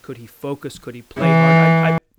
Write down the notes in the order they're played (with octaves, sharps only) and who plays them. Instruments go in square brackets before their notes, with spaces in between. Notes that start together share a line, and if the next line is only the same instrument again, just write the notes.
[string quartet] E3